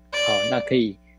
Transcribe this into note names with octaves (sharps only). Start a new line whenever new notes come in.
D5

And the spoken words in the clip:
啊，那可以